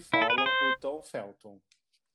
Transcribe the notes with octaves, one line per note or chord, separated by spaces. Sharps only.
E4
A4
B4
G#4
C5